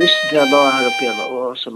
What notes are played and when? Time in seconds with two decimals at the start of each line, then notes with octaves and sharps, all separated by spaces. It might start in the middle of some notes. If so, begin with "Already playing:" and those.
Already playing: D#5
0.36 G5